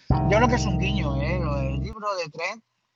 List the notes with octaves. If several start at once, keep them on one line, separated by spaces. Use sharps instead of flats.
C2 A2 D#3